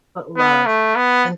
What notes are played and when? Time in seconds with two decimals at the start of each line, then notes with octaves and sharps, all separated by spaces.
0.37 B3
0.66 A3
0.96 B3